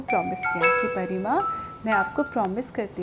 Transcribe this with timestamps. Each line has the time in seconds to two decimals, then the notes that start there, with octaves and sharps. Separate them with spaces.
0.08 F#5 D7
0.43 A5 F6 C#7
0.61 B4 B5 E6 G#6 C#7 E7
1.40 E6
1.92 A5 F6